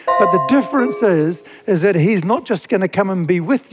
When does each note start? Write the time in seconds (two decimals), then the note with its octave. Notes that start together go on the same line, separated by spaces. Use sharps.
0.07 C5 E5 F5 C6
0.79 G#4